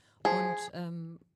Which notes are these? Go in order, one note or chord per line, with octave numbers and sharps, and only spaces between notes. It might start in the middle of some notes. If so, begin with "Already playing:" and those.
F3 G#4